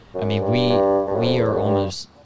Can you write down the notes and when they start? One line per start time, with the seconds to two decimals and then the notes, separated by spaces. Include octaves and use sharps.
0.15 F#2
0.42 G2
0.70 G2
1.07 G2
1.15 F#2
1.24 F2
1.38 E2
1.52 F#2
1.65 G2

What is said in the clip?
I mean, we we are almost